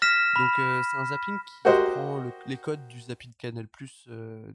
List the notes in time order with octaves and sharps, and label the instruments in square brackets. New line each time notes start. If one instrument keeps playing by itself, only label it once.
[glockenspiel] F6 A#6 B6 E7
B5
[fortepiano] F#4 G4 A#4 C5 D#5 F#5